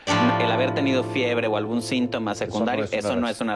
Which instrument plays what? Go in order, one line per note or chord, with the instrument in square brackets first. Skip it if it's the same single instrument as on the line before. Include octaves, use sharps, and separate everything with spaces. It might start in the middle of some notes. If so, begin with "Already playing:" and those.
[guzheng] A2 F3 D4 G4 D5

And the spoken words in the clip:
no- el haber tenido fiebre o algún síntoma secundario, es una eso no es una